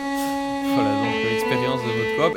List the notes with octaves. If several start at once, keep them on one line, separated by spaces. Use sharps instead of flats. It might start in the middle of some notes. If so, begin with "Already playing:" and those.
Already playing: C#4
C#4
A3
B3
A3